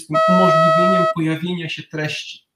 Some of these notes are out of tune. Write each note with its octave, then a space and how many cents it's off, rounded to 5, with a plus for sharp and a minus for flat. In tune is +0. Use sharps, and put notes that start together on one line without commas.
E5 -40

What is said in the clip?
z tym umożliwieniem pojawienia się treści.